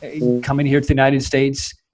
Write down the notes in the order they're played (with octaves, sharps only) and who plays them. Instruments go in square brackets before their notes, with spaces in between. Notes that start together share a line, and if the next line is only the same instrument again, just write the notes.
[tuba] B2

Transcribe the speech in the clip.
coming here to the United States